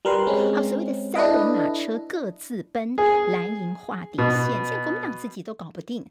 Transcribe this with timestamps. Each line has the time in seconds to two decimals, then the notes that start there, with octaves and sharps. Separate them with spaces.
0.05 G3 A#4 B4 C6
0.27 G#3 C4 C#4
1.15 D4 E4 A4 B4 D#5
2.98 G#4
4.18 B2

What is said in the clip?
好，所谓的三轮马车各自奔，蓝营画底线，现在国民党自己都搞不定。